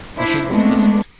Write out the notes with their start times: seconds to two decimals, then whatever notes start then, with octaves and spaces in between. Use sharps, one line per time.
0.16 D4 E4 C5
0.49 G#3 A3 B3 C4 D4